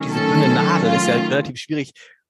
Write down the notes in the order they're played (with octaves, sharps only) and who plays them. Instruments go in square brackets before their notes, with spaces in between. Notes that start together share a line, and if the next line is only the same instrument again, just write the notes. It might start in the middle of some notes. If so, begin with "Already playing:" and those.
Already playing: [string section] D#3 F#3 A3 C#4
A4
F4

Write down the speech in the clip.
diese dünne Nadel? Ist ja relativ schwierig.